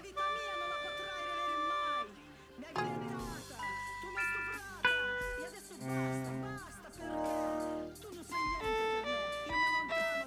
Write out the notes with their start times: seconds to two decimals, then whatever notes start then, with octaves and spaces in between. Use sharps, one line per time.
0.16 D5 D6
2.76 D#1 C3 A#3 F4 F#4 G#4 G#5
3.59 B5 B6
4.17 F6 A6 D7 E7
4.85 B4
5.82 C3
7.00 A#2 D#4
8.32 C6
8.63 A4
9.06 D5
9.51 B5
9.89 E5